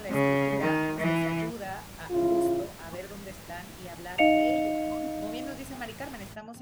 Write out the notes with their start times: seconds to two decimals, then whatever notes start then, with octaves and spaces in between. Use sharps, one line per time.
0.10 C#3
0.61 D#3
0.99 E3
2.11 C#3 E4 F4
4.18 D#4 D#5 F5 C#7 F7